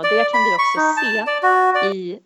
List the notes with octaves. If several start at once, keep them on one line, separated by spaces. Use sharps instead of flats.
D5
B5
C#6
D#4
A5
D5
F#4
D5